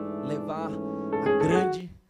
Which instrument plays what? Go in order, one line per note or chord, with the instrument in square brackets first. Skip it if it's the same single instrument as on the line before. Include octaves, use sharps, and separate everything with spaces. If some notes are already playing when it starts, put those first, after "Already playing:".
Already playing: [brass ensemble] G#2 E3 A3 D4
G#2 E3 A3 C#4
[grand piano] A4
G#4
A4
G#4
F#4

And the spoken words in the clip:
levar a grande